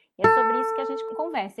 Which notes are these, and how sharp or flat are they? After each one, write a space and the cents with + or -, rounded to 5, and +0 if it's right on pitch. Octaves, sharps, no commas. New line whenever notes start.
A4 +25